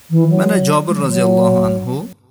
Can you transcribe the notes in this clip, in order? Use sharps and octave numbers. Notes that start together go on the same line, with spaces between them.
E3
F#3
G#3
F#3
E3
F#3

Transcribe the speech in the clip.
Mana jobir roziyallohu anhu